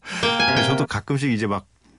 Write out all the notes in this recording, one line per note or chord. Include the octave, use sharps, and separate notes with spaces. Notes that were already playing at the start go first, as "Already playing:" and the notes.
A#3 G5
G#5
C3
G5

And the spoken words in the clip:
저도 가끔씩 이제 막